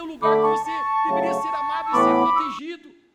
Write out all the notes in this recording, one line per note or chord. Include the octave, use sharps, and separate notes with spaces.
D3 A3 B5 D6
A5 C#6
A5 C#6
C#3 F#3 A3
E6
A2 E3 B3 B5 D6
C#6 E6